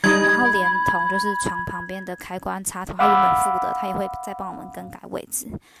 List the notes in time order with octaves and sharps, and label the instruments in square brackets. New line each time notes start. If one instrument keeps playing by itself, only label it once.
[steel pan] G3 D#4 D#5 [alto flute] B5 [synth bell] G#6
[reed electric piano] F5 F#5 B5 D6 E6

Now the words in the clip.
然后连同就是床旁边的开关插头，他原本附的，他也会再帮我们更改位置。